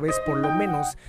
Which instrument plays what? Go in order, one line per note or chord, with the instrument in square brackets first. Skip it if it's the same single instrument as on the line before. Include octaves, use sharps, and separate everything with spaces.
[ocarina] C5 [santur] D#5
[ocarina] D#4
[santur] G5
[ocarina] F#5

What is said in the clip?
vez por lo menos